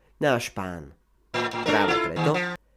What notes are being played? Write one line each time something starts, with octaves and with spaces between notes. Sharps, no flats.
A2
A2
A3 D4 A#4
E4 F4
D#2
F3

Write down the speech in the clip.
náš pán. Práve preto,